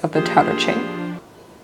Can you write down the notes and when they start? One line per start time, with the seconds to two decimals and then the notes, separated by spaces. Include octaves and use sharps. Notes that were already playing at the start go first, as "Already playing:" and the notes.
0.14 A#2 F3 D4 F4 G4 G#4 C5